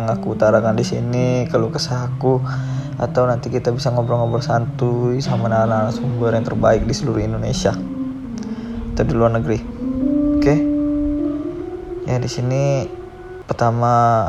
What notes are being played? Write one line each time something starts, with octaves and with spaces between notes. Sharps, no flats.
G3
A3
G#3
F#3
F3
E3
D#3
E3
E3
B2
C3
D3
D#3
E3
D#3
D3
D#3
D3
C#3
C#3
C3
C#3
F#3
G#3
A#3
B3
B3
A#3
G#3
E3
E3
F3
G3
F#3
C#4
C4
A#3
G#3
A3
A#3
B3
B3
C4
D4
E4
D#4
F4
F#4
F#4
F4
F#4
F#4
F4
F#4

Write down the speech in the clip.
yang aku utarakan di sini kalau kesah aku atau nanti kita bisa ngobrol-ngobrol santuy sama narasumber yang terbaik di seluruh Indonesia atau di luar negeri. Oke? Ya di sini pertama